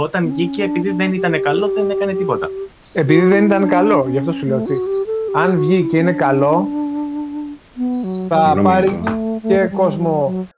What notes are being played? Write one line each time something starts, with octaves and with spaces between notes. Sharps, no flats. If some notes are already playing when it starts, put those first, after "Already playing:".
B3
C#4
D4
D4
G4
F#4
E4
D4
C#4
A3
F#4
G4
A4
G4
F#4
E4
C#4
D4
B3
F#3
F#3
G3
A3
A3
A3
G3
F#3
F#3